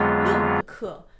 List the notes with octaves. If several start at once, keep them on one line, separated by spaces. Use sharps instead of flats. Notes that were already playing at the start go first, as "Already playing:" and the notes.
Already playing: F2 D3 F#3 G#3 B3 F4